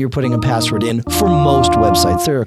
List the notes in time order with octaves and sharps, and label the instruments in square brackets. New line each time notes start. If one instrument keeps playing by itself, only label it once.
[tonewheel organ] A#2 D#4
[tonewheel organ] E2 D4 [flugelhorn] F4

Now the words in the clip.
you're putting a password in for most websites. There are a